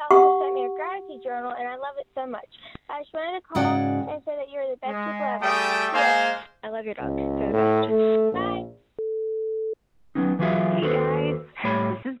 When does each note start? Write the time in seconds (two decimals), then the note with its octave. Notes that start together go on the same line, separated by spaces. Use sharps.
0.11 G4 F#5 C#6
3.55 G#2 C#3 F#4 D5 F#5 G5
4.87 G#3
5.41 G3 A3 G#4 G5 A5 D#6
5.93 G#3 A#3 G#4 C5 F5 G#5
7.00 C#2
7.52 A2
7.88 A3
8.32 A#1
10.15 F#3 B3 C#4 D#4
10.39 E3 F#3 F4 F#4 G#4 E5
10.81 D#2 F#4 A4 B4 C5
11.64 A2 G3 C#5 B5